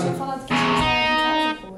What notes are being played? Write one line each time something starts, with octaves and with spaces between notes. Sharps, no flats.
E2 C#3
D#4